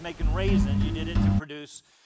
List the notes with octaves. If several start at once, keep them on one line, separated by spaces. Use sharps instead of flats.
G1
G3
G2
E4
G2